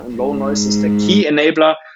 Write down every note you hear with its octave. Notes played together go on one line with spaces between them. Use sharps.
G#2